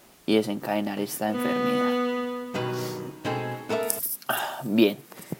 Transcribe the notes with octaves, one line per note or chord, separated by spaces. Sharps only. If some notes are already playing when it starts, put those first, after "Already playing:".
B3
G2 B2 D#3 F#3 B4
B2 G#3 C4 D#4 G#4 A4
B3 A4 A#4 D5 E5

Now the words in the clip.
y desencadenar esta enfermedad. Bien,